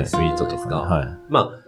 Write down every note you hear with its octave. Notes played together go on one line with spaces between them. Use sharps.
F4